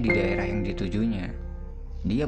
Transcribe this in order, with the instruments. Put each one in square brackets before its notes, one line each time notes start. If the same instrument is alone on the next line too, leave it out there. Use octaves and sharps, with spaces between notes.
[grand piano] F3 C7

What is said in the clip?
di daerah yang ditujunya, dia